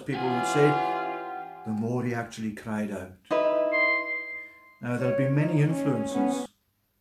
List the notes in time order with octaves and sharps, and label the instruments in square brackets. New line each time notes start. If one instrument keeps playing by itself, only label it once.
[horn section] E3 C#4 F4 [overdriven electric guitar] G4 G#5 [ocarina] F#5
[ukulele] D#4 E4 B4
[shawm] C6
[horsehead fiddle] C#5
D#4
C#4
B3 C#4